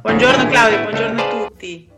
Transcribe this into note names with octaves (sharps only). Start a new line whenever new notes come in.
E2 G#2 C#3 F3
G#1 D2 G2 A#2 E4 G#5
D3 A3
A2 A3 B3 E4
C#2 A3 A4 F5
G#4 B4 C5 D5 F5 A5